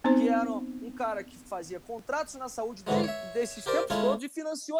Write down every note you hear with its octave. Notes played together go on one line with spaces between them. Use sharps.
B3 C4 D#4 C5
G#2 D3 E3 F#3 G#3
C#5 E5
G4 A#4 C5 D5
G#3 A3 C#4 E4 F4